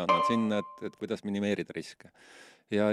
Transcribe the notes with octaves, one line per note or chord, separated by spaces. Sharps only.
D5 C6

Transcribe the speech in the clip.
annan sinna, et, et kuidas minimeerida riske. ja,